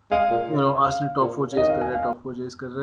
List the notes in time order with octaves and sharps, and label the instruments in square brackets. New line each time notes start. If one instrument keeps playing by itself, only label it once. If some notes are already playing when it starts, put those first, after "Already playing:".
[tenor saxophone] G#3 [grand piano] F5
[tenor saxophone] A#2
C#3
[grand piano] F5
[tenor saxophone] A#2
C#3
[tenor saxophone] D#3 [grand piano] D#5
[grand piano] F5
G#5
F5